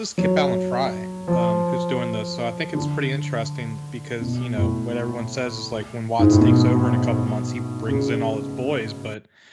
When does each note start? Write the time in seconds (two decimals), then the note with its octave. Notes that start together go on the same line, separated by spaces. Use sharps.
0.18 F#3
1.28 F3
2.75 D3
4.21 B2
4.57 A2
6.19 G#2
6.31 A2
6.41 B2
7.88 C#3